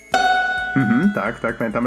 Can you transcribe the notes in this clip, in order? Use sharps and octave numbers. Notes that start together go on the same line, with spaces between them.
F#5